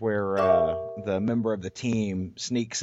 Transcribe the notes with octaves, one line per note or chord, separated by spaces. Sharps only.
G4 A#4 E5 C#6 D6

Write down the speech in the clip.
where uh, the member of the team sneaks